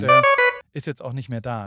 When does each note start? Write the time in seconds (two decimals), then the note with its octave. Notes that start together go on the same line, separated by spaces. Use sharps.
0.09 D5
0.23 C#5
0.38 B4